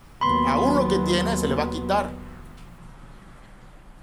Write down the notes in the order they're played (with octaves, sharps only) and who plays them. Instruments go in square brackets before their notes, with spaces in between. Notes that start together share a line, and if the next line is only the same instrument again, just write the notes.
[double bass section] D#2 F#3 B3 [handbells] B5 C6